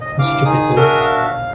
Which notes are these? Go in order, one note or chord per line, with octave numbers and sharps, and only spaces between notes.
D#5
G2 E3 F5 D6
D#3 D#4 G#4 D#6
D4 F#4 A#4 E5
F5